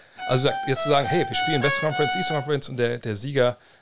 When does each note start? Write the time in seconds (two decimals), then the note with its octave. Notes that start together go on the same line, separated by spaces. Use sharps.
0.19 F#5
0.47 G5
0.76 E5
1.05 G5
1.34 F#5
1.63 C#5
1.91 F#5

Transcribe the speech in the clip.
Also jetzt zu sagen, hey, wir spielen Western Conference, Eastern Conference und der, der Sieger